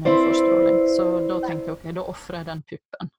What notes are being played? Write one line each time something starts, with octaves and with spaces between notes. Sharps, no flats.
C4 E4 B4 C5 D5